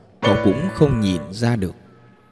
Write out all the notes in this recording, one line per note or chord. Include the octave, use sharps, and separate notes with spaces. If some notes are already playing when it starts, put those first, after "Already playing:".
A2 B4 C#5 D5 C#7 G7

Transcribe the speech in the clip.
cậu cũng không nhìn ra được.